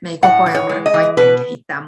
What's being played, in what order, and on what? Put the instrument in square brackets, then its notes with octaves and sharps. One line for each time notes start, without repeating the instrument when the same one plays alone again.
[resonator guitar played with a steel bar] A2 F#5
E3
C#5
G#3
D#5
E3
B2 B4